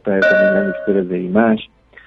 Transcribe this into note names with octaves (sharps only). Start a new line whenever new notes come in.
C#5 D#5 F#6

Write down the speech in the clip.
traer también grandes historias de Image.